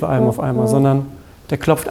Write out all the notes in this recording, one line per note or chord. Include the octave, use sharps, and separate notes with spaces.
A3
A3